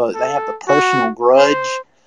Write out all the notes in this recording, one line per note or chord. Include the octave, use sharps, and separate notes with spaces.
A4
F#4
C5